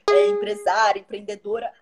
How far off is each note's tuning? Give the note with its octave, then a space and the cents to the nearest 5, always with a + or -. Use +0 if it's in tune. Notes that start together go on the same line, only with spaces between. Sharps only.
G#4 -20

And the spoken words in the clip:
é, empresária, empreendedora.